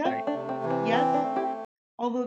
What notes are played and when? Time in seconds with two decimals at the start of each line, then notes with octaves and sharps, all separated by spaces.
0.05 A3 C4
0.27 D4
0.34 C3
0.49 C4
0.64 E3
0.70 C4
0.93 B3 C4
1.14 D4
1.22 A3
1.36 E4 G4